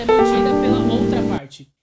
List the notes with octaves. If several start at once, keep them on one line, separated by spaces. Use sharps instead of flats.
A4
A#3 G4
G3
D4
A2
A#3
G3
D4